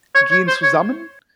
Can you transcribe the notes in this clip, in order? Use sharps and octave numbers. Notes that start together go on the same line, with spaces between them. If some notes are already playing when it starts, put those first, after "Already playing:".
C#5
C#5
C5
C#5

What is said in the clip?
gehen zusammen,